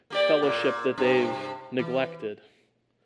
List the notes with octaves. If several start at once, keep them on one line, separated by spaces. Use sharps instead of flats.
A#3 G4 D5
A#2 A#3
G2 C3
E3